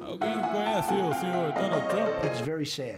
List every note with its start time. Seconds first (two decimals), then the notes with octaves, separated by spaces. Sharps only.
0.21 A2 F3 A#3 E5 F#5
0.43 F#5 G#5
0.66 G5 A5
0.88 E2 C3 F3 A3 F#5 G#5
1.11 F5 G5
1.33 E5 F#5
1.56 C3 E3 G3 A#3 D#5 F5
1.72 C#5 D#5
1.89 C5 D5
2.06 A4
2.23 A#2 F3 A#3 G#4